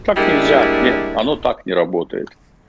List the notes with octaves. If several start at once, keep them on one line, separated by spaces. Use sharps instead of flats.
G3 G#3 A#3 D4 E4